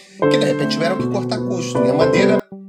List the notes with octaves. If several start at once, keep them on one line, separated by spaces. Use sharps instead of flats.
D3 A4 C5
A3 C4
B2
B3
C3 B4 D5
A4 C5
G3 B3